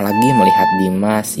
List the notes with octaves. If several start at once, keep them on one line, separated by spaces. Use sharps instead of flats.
A5